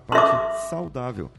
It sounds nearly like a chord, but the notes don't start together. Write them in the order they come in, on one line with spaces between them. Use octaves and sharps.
C6 E5 D6